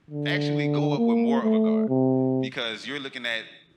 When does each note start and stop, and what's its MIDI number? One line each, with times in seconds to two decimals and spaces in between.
0.11 0.95 50
0.98 1.40 58
1.43 1.86 57
1.89 2.44 48